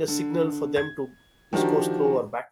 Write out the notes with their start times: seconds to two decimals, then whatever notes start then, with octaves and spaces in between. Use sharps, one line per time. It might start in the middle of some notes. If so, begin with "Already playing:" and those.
0.08 D3
0.76 G#6
1.53 D#3 F3 D4 F#4 G4